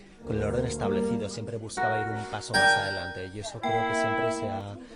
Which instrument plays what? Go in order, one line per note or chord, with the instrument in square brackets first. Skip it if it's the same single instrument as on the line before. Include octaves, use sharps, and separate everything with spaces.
[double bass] D2 A#3
G3 A#3
[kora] F#4 A#4
[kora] D4 A#4 [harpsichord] G5 G#5
[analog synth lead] A#3 [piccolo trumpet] E4 [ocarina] E5 [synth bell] G5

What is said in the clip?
con el orden establecido, siempre buscaba ir un paso más adelante y eso creo que siempre se ha